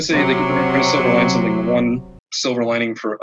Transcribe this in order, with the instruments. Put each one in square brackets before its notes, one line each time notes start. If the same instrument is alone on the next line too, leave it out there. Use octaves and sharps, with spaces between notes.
[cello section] C3 F#3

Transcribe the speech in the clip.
to say, like, if we're going to silver line something, the one silver lining for